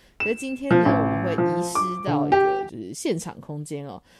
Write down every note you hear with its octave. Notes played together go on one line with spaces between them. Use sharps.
E7
F3
A1
F3
D6
D3
G4